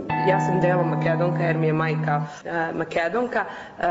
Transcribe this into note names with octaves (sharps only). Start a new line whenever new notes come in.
D#3 B3 A5